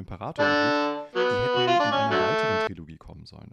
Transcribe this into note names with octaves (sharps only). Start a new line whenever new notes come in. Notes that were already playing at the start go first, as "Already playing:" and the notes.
D3 D4
F#3 B3
F#4
F4
D4
C#4
D3 F#3 A3